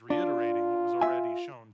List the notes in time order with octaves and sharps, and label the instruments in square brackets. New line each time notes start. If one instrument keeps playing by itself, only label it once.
[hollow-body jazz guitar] D4 [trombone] F4
[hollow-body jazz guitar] E5 G#5